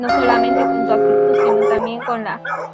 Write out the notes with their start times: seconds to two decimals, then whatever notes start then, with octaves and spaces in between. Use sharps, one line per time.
0.09 C#4 F#4 G4 F5
0.86 G4 G#4 C5